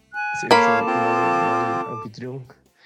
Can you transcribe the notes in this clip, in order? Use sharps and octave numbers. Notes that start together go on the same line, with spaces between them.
G#5 F#6
A#3 A4 C#5 F5 A5 B5 D6
C4 F4